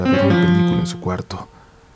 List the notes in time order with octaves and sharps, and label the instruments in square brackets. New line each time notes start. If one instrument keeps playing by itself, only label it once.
[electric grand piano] C4
C#4
G3
F3